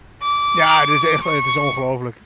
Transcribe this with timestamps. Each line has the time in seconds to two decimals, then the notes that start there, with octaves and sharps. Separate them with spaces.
0.22 D6
1.23 C#6